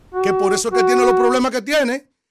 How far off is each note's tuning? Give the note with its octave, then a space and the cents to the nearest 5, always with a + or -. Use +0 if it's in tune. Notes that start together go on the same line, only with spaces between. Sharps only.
F#4 +30
F#4 +10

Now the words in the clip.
que por eso es que tiene los problemas que tiene.